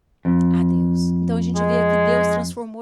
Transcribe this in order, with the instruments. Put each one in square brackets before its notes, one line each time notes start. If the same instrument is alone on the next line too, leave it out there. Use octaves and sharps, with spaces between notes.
[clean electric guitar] F2
[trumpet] G#3